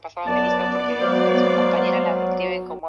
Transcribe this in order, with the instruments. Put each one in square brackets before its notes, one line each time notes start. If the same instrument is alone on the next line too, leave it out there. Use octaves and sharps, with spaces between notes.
[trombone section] F#2 [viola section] B3 D5 [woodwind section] A5
[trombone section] F#3 [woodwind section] G#3 C5 F5